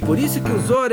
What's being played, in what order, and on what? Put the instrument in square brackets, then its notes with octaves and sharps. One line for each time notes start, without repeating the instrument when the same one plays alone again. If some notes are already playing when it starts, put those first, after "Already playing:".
[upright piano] C2 [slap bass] G#2
[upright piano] C2
[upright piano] C2 [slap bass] A2